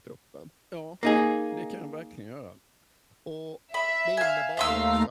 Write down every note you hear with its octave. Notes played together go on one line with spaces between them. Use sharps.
A#3 D#4 G#4
E5 B5
F5 G#5
D#2 A3 E5 F5 A#5 C6 E6